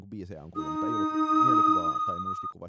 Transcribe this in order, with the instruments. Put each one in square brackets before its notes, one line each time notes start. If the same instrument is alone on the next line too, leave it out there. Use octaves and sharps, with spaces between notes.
[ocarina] D#4 [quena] D#6